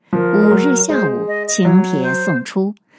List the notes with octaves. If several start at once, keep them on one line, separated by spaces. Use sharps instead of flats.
F3 A#4
G#3
F#3
G#3 C5
D#5
D#5
F#3 C#5
C5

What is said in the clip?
五日下午，请帖送出，